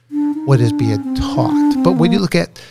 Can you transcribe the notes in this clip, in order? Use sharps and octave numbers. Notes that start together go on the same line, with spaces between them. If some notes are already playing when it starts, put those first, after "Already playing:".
D4
D#4
D4
C#4
C4
C#4
D#4
D4
C4
A#3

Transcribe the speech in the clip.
what is being taught. But when you look at